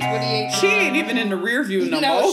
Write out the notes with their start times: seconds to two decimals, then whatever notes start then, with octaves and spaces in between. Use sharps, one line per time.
0.01 C3 D#5 F#5 G#5
0.53 G3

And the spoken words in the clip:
28. She ain't even in the rear view no, No, more.